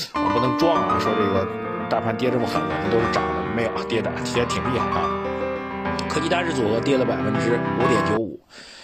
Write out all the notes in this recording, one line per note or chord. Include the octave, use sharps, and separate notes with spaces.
D4 C6
D4 B5
C6
D4
D4
F#3 D6
A2 D#6
A#3 D6
F#3 D#6
A2 D6
A#3
F3
A#3
A#3
A#3
D4
A#3
D#3 D6
D#2
F#3
D#2
D6
D#2 C#6
F#3
D#2
D#2
G3
B2
E2
B2
E2 C6
G3 D6
E2 D#6
G3 D6
G3 C#6
D6
G3
C4
C4
C4
G3
E2
G3
C3 D6
C3
G3
D#3
C3
C3
C3
C3
E3
G3
G2
E3 C#6
G3 C6